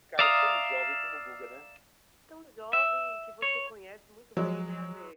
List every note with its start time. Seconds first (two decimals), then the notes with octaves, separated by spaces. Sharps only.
0.19 D5 E5 F5 A#5 D#6
2.73 E5
3.42 C#5
4.37 F3 F#3 G#3